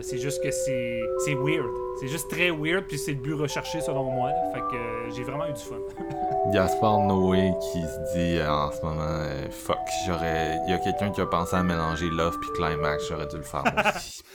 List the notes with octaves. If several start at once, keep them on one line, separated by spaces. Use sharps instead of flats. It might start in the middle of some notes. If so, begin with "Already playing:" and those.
Already playing: F#4
C5
C5
C5
F#4 E6
C6
F#4 B5
C6
B4 B5
G4
G4
G4
G4
G4
C5 A5
G5
G4 E5
E5
B4 F#5
E5
D4 G5
D6
B4 B5
D4
D5
G4
E4 G5
F#5
G4 E5
E5
G4 F#5
G5
F#5
D5 A5
B5
G4 E5
G4
C5
C5
D4
C5
E4
E4
E4 F#5
E5
F#5
E4 F#5
E5
B4 F#5
E5
G4 F#5
G5
D5 G5
B5
B4 D6
E6
D4 A6
G6
D4
D6
D4 D6
A4
D5